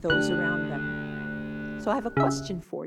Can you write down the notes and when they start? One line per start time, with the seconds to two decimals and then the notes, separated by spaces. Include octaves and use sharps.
0.10 D3 A3 D4 G4 F#6
2.17 C#3 E5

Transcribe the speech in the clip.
those around them. So I have a question for